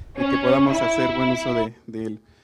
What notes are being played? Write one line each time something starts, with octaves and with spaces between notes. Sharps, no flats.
C#4
E4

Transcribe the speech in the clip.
y que podamos hacer buen uso de, él.